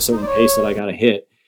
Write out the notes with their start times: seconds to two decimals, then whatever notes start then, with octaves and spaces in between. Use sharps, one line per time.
0.11 D#4
0.17 C5
0.22 D5
0.27 C#5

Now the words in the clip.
certain pace that I got to hit.